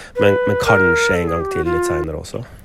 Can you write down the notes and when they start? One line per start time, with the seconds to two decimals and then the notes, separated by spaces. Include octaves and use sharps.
0.16 B4
0.65 A#4
1.15 A4
1.28 G#4
1.40 G4
1.53 F#4
1.65 F4